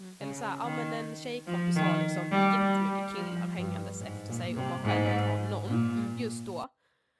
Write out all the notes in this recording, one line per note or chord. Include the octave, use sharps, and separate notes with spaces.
C#3
D#3
F3
D#3
G3
G3
G3
F3
G2
G#2
A#2
C3
G#2
A#2